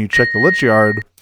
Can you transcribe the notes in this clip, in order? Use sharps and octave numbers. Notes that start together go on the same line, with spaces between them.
A#6